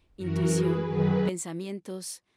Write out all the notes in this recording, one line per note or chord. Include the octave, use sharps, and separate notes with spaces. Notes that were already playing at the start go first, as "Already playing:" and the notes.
F#2 E3 F#4 A#4
G#4 B4
F#2 D#3 F#3 G#4 B4